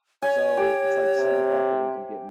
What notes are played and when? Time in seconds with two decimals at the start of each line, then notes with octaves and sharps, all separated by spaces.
0.22 C#5 G#5
0.57 G4
1.18 C3